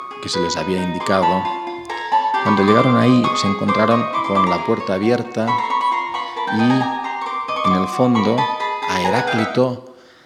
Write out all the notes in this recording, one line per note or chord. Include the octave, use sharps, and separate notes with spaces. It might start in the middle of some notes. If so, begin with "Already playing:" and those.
Already playing: C#6 D#6
G#4
B4
D#4
D#4
G#4 C6 D6
C#5 A5 B5
F4
F4
A4 G#5 A#5
C#5 A5 B5
G4 A#5 C6
B5 C#6
G4 C6 D6
D#6
C6 D6
C5 C6 D6
D#5
G#4 C#6 D#6
G#4
C5 C6 D6
D#5 C#6 D#6
E4 C6 D6
C6 D6
E4 C6 D6
A#5 C6
G#4
C#5
F#4
F#4
A4 B5 C#6
A#5 C6
C#5 B5 C#6
B5 C#6
F4 A#5 C6
F4 B5 C#6
A#4 A5 B5
G5 A5
D#5 G5 A5
G#5 A#5
G4 G#5 A#5
G4 A#5 C6
C#6
A#4 C6 D6
D#5 D6
C#6
C6 D6
F#4
F#4
A#4 B5 C#6
D#5 A5 B5
G#4 A5 B5
G#4 A5 B5
B4 G#5 A#5
F#5 G#5
D#5 F5 G5
E5 F#5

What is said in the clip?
que se les había indicado, cuando llegaron ahí se encontraron con la puerta abierta y en el fondo a Heráclito